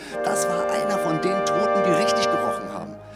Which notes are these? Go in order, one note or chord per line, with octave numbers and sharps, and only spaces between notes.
A#3 G4 C5 D5